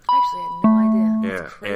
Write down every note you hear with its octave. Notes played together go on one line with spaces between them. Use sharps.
B5
A3